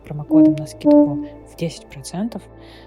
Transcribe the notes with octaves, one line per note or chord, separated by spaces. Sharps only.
D#4
D4